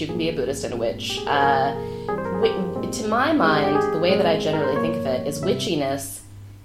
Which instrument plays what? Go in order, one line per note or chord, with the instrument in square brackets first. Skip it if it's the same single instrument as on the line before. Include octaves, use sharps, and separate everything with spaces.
[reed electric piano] A#2 F3 A#3 G#4
A#2 G#3 C4
G4
G#4
A#4
C5
C3 F3 A#3 A#4
G#4
E3 G3 C4 G#4
C5
A#4
G#4
G4
A#2 G#3 C4
E3 G#3 C4 G4
G#4
G4
G#4
A#2 G#3 C4
A#4
C5
A#2 F3 A#3 C#5
C3 G3 C4 E5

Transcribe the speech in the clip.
You can be a Buddhist and a witch. Uh, to my mind, the way that I generally think of it is witchiness